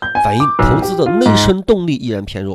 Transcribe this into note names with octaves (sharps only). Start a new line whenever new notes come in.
G6
G#5
D6
B1
G4
F4
G#2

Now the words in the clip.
反映投资的内生动力依然偏弱。